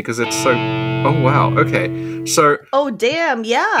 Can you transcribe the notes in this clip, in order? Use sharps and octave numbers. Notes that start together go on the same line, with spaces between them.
F1 E4 A4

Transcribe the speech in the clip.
because it's so. Oh wow. Okay. So Oh damn, yeah.